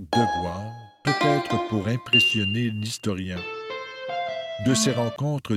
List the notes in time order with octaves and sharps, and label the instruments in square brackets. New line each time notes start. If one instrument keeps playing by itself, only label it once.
[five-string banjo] G#5
G4
F4
F4
[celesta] F7
[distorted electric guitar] A4
C5
F5
E5
A3
D5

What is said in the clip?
devoir, peut-être pour impressionner l'historien. De ces rencontres